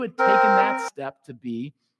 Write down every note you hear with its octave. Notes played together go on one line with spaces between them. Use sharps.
C4 A#4